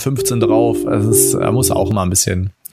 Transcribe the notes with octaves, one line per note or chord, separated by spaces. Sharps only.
G1 G4
F4
D4
F4
G1 D4
D4
C3 G4
F2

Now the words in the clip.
15 drauf. Das ist, äh, muss auch immer ein bisschen.